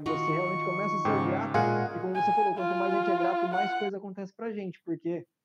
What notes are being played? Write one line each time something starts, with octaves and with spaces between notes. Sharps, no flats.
D#3 F4 F#4 C#6
G#2 C#3 G4
A#2 G#3 F4 F#4 G#4 A#4 F#5 G#5
G#5
F4
F#5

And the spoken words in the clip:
Você realmente começa a ser grato, e como você falou, quanto mais a gente é grato, mais coisa acontece pra gente, porque